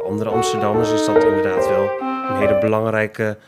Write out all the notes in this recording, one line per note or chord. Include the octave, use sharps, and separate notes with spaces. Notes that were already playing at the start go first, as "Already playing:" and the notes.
Already playing: A#4
F#4 A4
D#4 A4
A#4
G4 C5
C4
D5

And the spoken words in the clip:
andere Amsterdammers is dat inderdaad wel een hele belangrijke